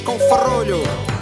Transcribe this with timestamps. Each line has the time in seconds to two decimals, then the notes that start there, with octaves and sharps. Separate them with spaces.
0.20 C#5
0.31 G5
0.41 C5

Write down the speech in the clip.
com ferrolho.